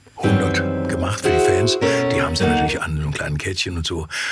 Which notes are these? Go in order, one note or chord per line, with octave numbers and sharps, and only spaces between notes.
F#2 D#3 E3 G3 C4 B4
E4 F#4 G#4 C5
B2 A3 C#4 A#4
A3 A#3 D#4 F#5